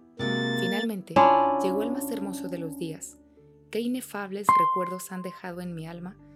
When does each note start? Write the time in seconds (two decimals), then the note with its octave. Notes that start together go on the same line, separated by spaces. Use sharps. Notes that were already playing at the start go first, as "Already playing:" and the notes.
0.19 C3 G#3 A#3 F#4 A6
1.16 C#4 D4 E4 F4
4.49 C6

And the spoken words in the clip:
Finalmente, llegó el más hermoso de los días. Qué inefables recuerdos han dejado en mi alma